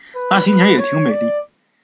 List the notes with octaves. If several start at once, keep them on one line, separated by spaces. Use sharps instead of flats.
B4
B4
C#5
D5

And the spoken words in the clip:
那心情也挺美丽。